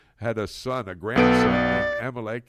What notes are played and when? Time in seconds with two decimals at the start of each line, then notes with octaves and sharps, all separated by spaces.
1.16 B1 B3 A4 D7
1.52 D5